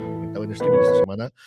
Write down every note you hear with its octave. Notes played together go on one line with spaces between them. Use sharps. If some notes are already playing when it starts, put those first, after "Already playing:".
Already playing: A2 E3 A4
A2 E3 B4
C#5
B4